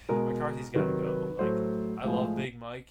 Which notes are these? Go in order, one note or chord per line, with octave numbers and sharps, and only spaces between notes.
B2 G#3 A#4
C3 D#3 F#3 B4
B4
A2 F#3 A3 C5
A2 F3 G#3